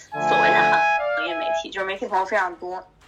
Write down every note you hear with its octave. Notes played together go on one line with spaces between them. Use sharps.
D3 F3 A3 E5 G#5
D5 F5
E5 G#5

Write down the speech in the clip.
所谓的行行业媒体，就是媒体朋友非常多。